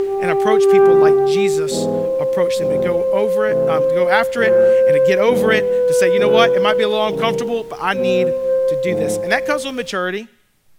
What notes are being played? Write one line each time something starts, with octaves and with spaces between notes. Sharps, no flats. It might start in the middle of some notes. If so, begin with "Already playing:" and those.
Already playing: G4
C#3 F#3 A#3
G#2 E3 G#3 B3 C5
E2 B2 G3
C3 E3 A3
A#2 F#3 A3 C5
G#2 D#3 G3 A#3 B4
C#3 F#3 A3
C#3 E3 G3 A#4
B2 F#3 B3 C5
G#2 F3 A3